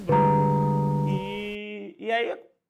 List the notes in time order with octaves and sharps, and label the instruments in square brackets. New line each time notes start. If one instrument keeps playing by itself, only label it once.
[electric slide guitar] D3 G3 G#3 [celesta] B4 A#5